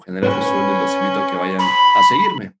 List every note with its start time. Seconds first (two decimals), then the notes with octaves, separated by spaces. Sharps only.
0.23 C#4 B4
1.59 B5